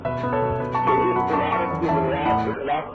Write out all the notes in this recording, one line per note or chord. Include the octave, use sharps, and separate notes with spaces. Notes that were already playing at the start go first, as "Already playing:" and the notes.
B2 B4 E5
B3
A4 C#5
B2
B2 B4
F#3 A5 C#6
A5 C#6
B3
F#2 F#5 B5
F#2 A5 C#6
F#2 A5 C#6
E2
E3 E5 A5
E2
A2 F#5 B5